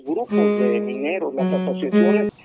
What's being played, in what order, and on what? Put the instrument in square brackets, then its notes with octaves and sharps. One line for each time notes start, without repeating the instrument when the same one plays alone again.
[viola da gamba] G#3
F#3
G#3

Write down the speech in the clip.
grupos de mineros las asociaciones